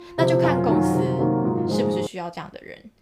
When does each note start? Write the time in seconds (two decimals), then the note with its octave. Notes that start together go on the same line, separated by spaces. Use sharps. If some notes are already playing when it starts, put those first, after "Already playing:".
Already playing: F4
0.18 C3 F3
0.43 F#2 F4
0.68 D#3 F#3
0.94 C3
1.19 D#3 F#3 A#3
1.44 G#2 F4
1.69 F3 G#3